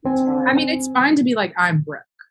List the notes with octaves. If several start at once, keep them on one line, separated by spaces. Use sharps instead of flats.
D#2 C4 G#5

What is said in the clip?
I mean, it's fine to be like, I'm broke.